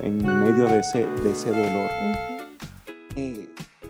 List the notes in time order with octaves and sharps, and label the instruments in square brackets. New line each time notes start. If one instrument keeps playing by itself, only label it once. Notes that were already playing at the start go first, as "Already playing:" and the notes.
[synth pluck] C#3 F#6 [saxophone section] F#4
[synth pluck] F#5
[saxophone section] D2 B2
A4 F5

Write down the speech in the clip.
en medio de ese, de ese dolor. Eh,